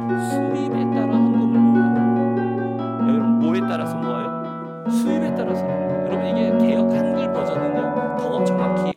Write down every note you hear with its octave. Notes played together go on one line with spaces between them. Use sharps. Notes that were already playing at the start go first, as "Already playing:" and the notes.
Already playing: A#2
F#4
C#4
A#2
A#2
C#4
A#3
A#3
A#2
F#4
A#2
C#4
G4
G4
E4
A#3
A#3
E4
G4
E3
E4
E3
E4
E4
A#3
F#2
D3
F#2
D3
D3
F#2
A#3
A#3
A#3
D3
E4
E2
D3
B3
B3
B3
F#3
E2